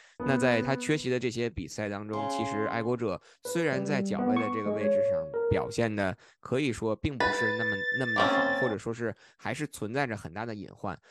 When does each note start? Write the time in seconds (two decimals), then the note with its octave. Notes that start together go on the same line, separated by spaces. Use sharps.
0.20 B3
2.13 C#3 C6
3.45 B4
3.72 G3
4.19 B3
4.36 C#6
4.66 G#3
4.81 C#5
5.34 A#4
7.20 B4 A6
8.16 A#3 C4 C#4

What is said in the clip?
那在他缺席的这些比赛当中，其实爱国者虽然在脚位的这个位置上表现的可以说并不是那么那么的好，或者说是还是存在着很大的隐患。